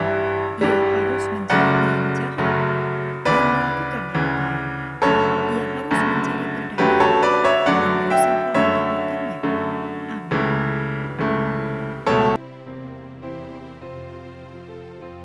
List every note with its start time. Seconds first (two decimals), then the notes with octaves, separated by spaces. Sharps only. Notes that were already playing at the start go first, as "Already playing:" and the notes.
Already playing: A1 G2 E3 G3 E5
0.61 A1 G2 E3 G3
1.50 F#1 F#2 C#3 F#3 A3 D5 F#5
2.38 F#1 F#2 C#3 F#3 A3
3.25 D2 C#3 E3 B4 D5
4.15 D2 C#3 E3
5.02 F#1 F#2 D3 A3 A4 C#5
5.91 F#1 F#2 D3 A3
6.78 F#2 D3 F#3 A3 G4 B4
7.00 A4 C#5
7.22 B4 D5
7.44 C#5 E5
7.66 F#2 D3 F#3 A3 D5 F#5
8.10 E5 G5
8.54 F#2 D3 A3 C#5 E5
9.43 F#2 D3 A3
10.31 C#2 C#3 E3 A3
11.19 C#2 C#3 E3 A3
12.07 C#2 B2 A3 A4 C#5